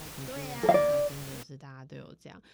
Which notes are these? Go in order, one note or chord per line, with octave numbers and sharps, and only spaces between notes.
A4
F5
D5